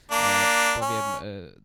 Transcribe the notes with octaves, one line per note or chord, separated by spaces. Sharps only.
A#3 D4
C#4